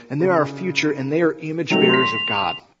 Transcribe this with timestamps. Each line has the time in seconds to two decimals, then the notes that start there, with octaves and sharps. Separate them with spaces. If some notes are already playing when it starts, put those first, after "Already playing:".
0.20 C#3
1.70 D#3 F#3 A3 F7
1.89 C6 B6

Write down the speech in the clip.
And they are our future and they are image bearers of God.